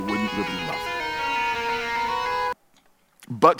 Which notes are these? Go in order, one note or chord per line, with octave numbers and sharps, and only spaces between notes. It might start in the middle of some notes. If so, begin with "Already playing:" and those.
Already playing: B4
F#4
G#4
A#4
G#4
G#4
F4
D#4 A#4
C#4
B3
A#3 A#4
B3
A#3
B3
F#4 B4
G#4